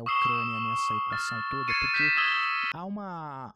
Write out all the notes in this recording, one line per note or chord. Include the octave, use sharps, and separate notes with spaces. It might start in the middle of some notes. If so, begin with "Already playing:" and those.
C#6 D#6 E6 C7 E7 G7
F6 A6
G#6 A6 C7 C#7 D#7 E7
G6 A6 B6 D#7 E7
D#6 E6 G#6 G7